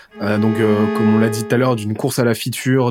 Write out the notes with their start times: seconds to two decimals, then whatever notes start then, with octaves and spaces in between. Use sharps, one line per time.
0.13 A3 G#4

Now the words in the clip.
Euh, donc, euh, comme on l'a dit tout à l'heure, d'une course à la feature,